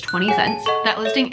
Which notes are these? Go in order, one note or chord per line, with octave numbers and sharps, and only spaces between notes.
F#6
G#4 C#5 F#5 G#5
A5
A4 D#5 F#5 C#6
A4 C#5 E5